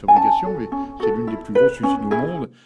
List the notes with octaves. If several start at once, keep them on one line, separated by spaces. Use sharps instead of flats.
G#5
C#4 A5
F#4 A4
C#4
F#4 A4
E4
B4
C#4
E4 G#4